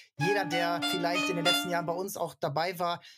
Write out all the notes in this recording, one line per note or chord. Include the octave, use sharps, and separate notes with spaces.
D4 G#5
F#5
F5
D#5
F5